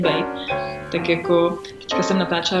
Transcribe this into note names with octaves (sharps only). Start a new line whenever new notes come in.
C#4 D4 F#4 A#4 A5 C6
D2 C#5 G5 D#7
E2 F3
G4
C4 C#4 A4 C5 D#5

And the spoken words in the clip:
být, tak jako teďka jsem natáčela